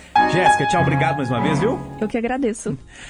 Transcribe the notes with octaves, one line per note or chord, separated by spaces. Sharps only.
G3 C4 D#4 F#4 G#5
G#5
F2 C#3 F3
D2 C#3 F#3 B3 E4